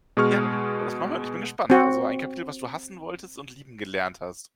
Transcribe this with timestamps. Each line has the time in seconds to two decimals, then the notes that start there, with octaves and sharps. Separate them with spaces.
0.17 B2 G#3 G#4 C#6 F6
1.70 C4 F#4